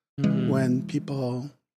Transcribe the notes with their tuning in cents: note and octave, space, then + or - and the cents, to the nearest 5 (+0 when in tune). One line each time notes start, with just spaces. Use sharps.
E3 +0 G#3 -30